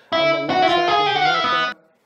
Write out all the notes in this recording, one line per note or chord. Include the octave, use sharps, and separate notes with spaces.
E4
F#4
E4
F4
G#4
G4
F#4
F4
E4
B3